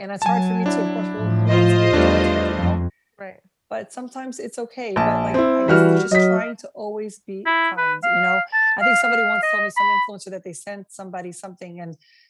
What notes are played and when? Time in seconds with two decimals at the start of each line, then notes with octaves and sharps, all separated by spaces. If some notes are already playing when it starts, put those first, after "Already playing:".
0.22 F#3 G#5 A5
0.66 D4 E4
1.15 A2 F3
1.47 F4 C5 D#5
1.93 E2 G3 A3 D4
2.55 F2
4.96 A#1 A5
5.34 C4 E4
5.68 E3 G3 F#4 F6
6.11 F#3 D#5 B6
7.46 E4
7.77 B4
8.03 F5
8.53 A5
8.81 F5
9.03 F5
9.43 D#5
9.77 B5